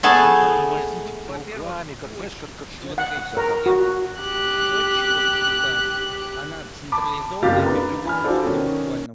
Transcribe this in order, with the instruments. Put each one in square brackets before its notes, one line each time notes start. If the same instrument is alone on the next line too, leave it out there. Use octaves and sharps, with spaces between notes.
[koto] A3 B3 G#4 A5
[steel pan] F#5
A#4
F#4
[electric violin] G4 F#6
[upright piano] A5 B5 D6
F#1 C2 A3 G4 F5 A6
D4 B4 A#5 B5
G#5 B5 F6
D4 F4 F#4 A4 C5 D5
D#3 C#4